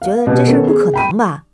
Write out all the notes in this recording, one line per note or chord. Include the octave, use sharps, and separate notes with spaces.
F5
B2 G4
D#3 B3 C#4 A4
G#4
G5 B5 D#7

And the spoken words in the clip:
觉得这事儿不可能吧？